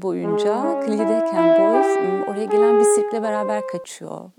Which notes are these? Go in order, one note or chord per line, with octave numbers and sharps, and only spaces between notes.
G#3
C#4
E4
E4
G4
G#4
C5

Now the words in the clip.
boyunca Kli'deyken Boys oraya gelen bir sirkle beraber kaçıyor.